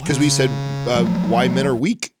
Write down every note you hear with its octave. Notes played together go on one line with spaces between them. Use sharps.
C#3
F3 F#3 A3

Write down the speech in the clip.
Because we said um, why men are weak.